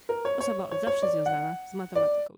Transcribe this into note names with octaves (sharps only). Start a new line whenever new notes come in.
A#4
C#5
C#5
C#5
C#5
D5
F#5
D5